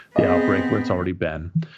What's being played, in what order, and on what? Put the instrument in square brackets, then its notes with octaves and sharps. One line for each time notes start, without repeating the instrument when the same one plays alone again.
[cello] B3 C4 [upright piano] G#4 D#5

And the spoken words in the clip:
the outbreak where it's already been.